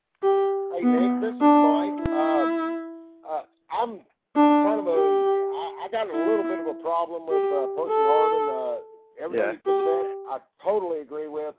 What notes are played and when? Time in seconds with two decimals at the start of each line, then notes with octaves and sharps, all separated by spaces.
0.23 G4
0.83 B3
1.41 D4
2.00 E4
4.36 D4
4.94 G4
6.13 E4
7.30 G4
7.89 A4
9.65 G4